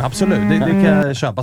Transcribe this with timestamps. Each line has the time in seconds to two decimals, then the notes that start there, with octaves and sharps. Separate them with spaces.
0.17 G#3
0.68 G3